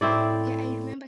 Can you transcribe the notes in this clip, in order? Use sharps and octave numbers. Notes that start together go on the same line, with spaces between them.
A2 C4 E4 D5